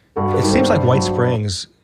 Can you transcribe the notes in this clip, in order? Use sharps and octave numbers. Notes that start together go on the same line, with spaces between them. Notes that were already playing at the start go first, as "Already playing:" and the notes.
G2 F#4 A4
G4 B4
D#3 G3
A4 C5
G2
F#3